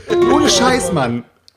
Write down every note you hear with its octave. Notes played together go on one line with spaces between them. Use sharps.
F4
F#4
G5
G4
A#4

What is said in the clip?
Ohne Scheiß, Mann.